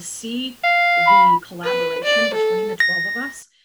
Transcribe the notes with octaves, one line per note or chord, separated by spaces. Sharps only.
F5
B5
B4
D5
A4
A#6